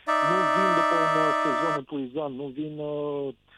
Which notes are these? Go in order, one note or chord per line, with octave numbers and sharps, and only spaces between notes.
D#4 D5 E5